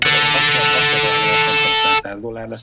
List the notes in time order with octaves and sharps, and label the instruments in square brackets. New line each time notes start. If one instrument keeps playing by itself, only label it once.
[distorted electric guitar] A4 F#5